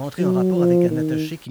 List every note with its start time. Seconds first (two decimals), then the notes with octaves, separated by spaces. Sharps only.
0.19 F#3
0.55 F3
0.91 D#3